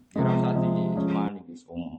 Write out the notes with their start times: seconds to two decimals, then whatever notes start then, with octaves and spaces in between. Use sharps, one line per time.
0.16 C3 F3 G#3
0.55 C3 F3 G#3
0.96 F3 G#3 C#4